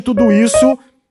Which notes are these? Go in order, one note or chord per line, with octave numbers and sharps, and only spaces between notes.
C#5
D#5